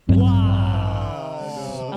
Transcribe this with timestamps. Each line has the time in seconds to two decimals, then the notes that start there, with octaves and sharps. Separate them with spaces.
0.09 A1 G2 F#3 C4